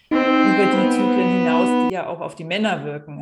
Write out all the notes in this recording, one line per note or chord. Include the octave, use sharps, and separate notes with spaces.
C4 D#4
B3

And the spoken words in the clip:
über die Zyklen hinaus, die ja auch auf die Männer wirken.